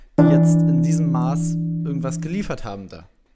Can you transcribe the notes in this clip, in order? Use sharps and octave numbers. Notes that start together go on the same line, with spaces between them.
E3 D4